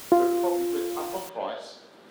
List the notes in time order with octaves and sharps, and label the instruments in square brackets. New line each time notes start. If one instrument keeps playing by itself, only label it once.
[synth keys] F4